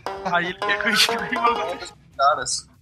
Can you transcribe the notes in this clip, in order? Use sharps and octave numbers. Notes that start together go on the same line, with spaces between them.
G3
G#3
A#3
G#3
F4
A#4
G#4